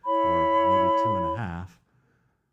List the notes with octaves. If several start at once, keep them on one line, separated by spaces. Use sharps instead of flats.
E4 C#5 B5